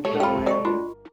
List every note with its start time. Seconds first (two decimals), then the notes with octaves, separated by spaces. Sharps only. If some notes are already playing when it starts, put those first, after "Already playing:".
0.05 G#3 G4 A4 C#5
0.20 F4 G4 B5 E6
0.46 F#3 D5 D#5 G5 C#6
0.65 D4 F4 F#4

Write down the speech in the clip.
Então, quando... é, velho.